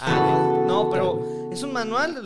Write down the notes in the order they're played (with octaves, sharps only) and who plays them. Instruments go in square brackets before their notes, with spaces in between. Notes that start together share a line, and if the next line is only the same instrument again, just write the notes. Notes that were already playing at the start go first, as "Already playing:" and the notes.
[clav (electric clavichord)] C#3 E3 [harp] B3 F#4 [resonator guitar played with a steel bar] A4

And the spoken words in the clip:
Ah, no, de es- puta, no, pero es un manual,